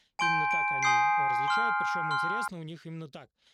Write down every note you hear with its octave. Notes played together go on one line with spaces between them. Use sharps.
G#5 C6 G6 D7
D7
G#5 C6 D#6 G6 C7
C6 F6
C6 F6